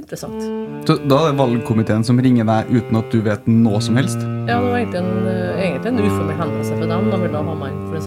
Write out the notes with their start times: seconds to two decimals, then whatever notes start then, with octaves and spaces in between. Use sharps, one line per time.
0.23 A3
0.70 D3
2.13 C3
3.55 A#2
4.50 G2
4.98 A2
5.46 F2
5.93 G2
6.40 A2
7.36 G2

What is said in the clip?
interessant. Så da er det valgkomiteen som ringer deg uten at du vet noe som helst? Ja, det var egentlig en, eh, egentlig en uformell henvendelse for dem. De ville ha meg inn for en